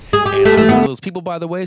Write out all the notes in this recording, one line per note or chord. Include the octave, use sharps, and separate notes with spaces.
G#4
G4
A3
A3
B3